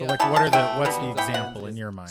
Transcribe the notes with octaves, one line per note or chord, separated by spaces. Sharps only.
G5
E3 G3 B3 A5
A5
E3 A3 G5
B2 G3 B3
E3 B3 G5
F#5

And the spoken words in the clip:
So, like, what are the what's the versions of bands example in your mind?